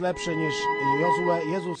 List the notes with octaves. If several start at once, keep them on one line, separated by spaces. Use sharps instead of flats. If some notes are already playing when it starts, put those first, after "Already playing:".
G#4 B5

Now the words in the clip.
lepszy niż Jozue, Jezus